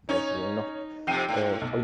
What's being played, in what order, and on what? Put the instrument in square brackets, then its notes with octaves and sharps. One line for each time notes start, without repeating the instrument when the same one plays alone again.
[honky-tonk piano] C#4 C#5 [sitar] D#4
[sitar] F2 C3 [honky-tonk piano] G5 C7 D#7
[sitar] A2
[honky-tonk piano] B1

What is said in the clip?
pues no, eh, hoy